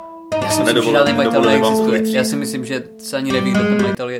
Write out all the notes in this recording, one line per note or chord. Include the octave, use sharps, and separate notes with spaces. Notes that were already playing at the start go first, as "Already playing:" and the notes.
Already playing: E4
D#4
D4
D#4
A#3
A3
G3
G#3
G3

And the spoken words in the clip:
Já si myslím, že žádný majitel neexistuje. Já si myslím, že se ani neví, kdo ten majitel je.